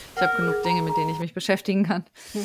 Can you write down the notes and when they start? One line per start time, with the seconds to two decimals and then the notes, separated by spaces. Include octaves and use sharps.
0.17 A#4 F#5
0.41 G#4
0.65 A#5
0.89 A#5